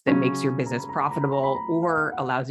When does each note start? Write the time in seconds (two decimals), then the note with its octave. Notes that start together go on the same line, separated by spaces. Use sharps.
0.08 C#3 F#3 C#4 G#5
0.66 A#5
0.77 B5
0.89 A#5
0.99 B5
1.11 A#5
1.21 B5
1.32 A#5
1.43 B5
1.55 A#5
1.83 F5
2.12 F#5